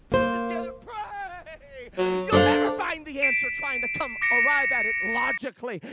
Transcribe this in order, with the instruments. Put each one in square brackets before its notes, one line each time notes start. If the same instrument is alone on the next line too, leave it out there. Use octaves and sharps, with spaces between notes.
[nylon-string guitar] A#3 C5
[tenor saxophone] F#3
[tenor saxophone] D4 [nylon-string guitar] A4 C5 F5
[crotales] B6 C7 D7 E7
D6 A#6 C#7